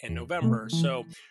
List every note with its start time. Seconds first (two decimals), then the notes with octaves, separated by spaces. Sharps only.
0.09 E2
0.42 B2 A3
0.73 E3